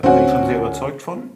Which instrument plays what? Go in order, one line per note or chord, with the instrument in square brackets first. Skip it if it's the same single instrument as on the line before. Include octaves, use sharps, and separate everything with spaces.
[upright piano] D2 C#4 [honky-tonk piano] C4 F#4